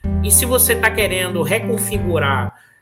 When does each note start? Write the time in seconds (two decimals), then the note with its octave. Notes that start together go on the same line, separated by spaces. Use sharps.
0.04 E2 G3
0.36 C4
0.67 G4
0.98 A2 C4
1.30 G3
1.62 G3
1.94 D2 G2
2.25 F3